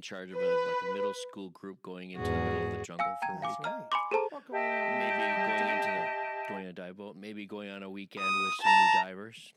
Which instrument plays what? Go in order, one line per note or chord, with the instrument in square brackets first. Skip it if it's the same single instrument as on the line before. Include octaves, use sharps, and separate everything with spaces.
[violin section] B4
[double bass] E2 G#2 [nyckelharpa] F#4 G#4
[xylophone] F5 G#5 E6
G5 A#5 G#6
F5 G#5 D6
D#5 A#5 F6
G#5 B5 C6 D6
G#4 A4 C5 A5 A#5
[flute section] G4 D#5 E5 A5
[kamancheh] D#6
A5 A#5